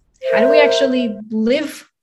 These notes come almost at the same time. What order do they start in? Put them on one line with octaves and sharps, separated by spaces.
C5 E5 A#4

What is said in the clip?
how do we actually live